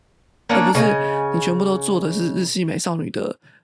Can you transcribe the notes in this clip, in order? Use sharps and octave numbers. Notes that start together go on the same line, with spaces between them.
A#3 C#4 D4 A4
C#3 D#5 G#5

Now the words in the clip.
而不是你全部都做的是日系美少女的。